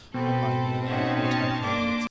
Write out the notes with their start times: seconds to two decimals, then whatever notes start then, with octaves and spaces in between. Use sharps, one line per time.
0.14 B2 C4 A4 B4
0.86 C#4 D#4 E5 F#5 A5
1.22 A5 C#6 F6
1.62 A#3 D4 C6 D6